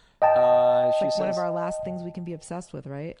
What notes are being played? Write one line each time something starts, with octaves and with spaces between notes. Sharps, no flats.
D#5 G5 A5